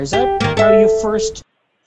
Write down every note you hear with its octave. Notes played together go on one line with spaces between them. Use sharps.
G4
D#3 A#3
A4 E5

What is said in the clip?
Is that how you first